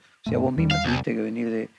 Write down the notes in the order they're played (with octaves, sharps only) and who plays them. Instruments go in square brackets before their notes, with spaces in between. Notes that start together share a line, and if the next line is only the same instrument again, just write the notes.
[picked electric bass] F#2 A#2 A3
E2 G3
[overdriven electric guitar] F5
C2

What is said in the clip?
O sea, vos misma tuviste que venir